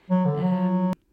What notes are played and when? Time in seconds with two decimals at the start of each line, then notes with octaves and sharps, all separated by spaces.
0.10 F#3
0.25 D3
0.42 F#3